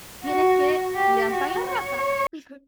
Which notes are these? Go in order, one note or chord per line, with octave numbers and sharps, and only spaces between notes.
F#4
G4
F#4
C#5